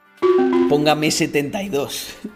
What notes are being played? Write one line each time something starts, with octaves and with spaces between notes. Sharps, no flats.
F4 F#4
C4
F4